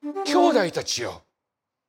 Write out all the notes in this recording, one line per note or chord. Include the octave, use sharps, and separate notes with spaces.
D4
G4
D4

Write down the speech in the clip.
兄弟たちよ。